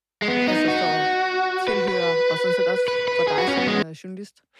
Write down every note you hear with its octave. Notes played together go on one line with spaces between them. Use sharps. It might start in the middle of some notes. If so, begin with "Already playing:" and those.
G#3
B3
D#4
F#4
B4
B4
B4
B4
G#4
F#4
C#4
B3
G#3